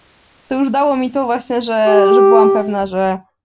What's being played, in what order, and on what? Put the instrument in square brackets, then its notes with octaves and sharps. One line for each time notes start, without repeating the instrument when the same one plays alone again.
[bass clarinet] G4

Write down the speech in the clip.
to już dało mi to właśnie, że, że byłam pewna, że